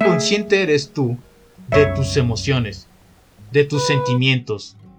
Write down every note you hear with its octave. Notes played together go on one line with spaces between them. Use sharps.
A3 G#4 E5
C2 F#2 C#5 E5
B4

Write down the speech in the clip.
consciente eres tú de tus emociones, de tus sentimientos?